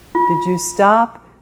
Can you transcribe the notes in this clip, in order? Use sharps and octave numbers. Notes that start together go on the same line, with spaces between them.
F4